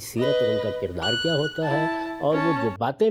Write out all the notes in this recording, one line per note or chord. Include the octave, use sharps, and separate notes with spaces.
B4 D#5
F#6
E4 A5
C#4 A5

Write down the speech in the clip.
سیرت اور ان کا کردار کیا ہوتا ہے اور وہ جو باتیں